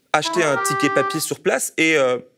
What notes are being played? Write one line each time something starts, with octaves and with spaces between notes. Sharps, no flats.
E4
A3
A#4
G4